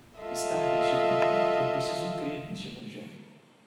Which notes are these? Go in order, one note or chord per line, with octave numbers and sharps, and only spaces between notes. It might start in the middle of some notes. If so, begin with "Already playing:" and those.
F4 A4 D#5 E5